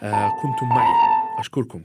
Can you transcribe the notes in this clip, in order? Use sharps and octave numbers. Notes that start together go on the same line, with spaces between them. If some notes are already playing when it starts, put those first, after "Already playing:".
A5
A5
B5
A#5
A5